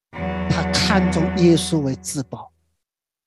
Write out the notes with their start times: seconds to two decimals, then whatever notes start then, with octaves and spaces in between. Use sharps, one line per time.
0.13 E2 F#3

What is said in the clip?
他看重耶稣为至宝。